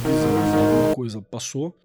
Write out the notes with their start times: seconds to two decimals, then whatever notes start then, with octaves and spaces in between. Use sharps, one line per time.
0.05 D#3
0.21 G#2
0.37 D#3
0.53 D#3
0.69 G#3